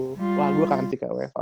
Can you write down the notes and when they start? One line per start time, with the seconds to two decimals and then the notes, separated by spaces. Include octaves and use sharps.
0.17 G3 F4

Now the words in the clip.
Wah gue kangen sih ke WFA.